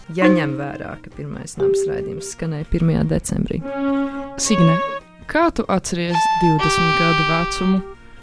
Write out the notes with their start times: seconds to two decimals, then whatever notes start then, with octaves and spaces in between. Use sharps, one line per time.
0.22 D#4 C5
1.60 G4
3.64 C#4
4.45 C#5
6.11 A5
6.60 G4